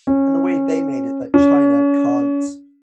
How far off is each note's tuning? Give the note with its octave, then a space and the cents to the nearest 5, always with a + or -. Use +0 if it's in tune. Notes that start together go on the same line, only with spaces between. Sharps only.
C#4 -20
C#4 +35